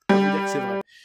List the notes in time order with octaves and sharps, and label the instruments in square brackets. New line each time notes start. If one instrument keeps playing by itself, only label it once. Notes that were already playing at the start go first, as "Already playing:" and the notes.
[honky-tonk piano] G3